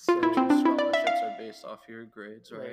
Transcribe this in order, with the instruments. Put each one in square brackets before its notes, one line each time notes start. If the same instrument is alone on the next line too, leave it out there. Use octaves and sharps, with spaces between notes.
[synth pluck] F4
E4
C4
D4
E4
D5
E5
F5